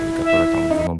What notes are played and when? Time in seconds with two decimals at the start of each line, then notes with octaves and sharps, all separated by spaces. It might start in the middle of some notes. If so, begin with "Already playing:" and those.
Already playing: E4
0.25 E5
0.70 D#4